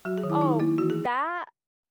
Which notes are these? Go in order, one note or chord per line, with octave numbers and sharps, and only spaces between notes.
F#3 F#4
G#4
D#3
E4
D#3 D#4
A#3 E4
E3 F#4
G#4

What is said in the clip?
Oh, that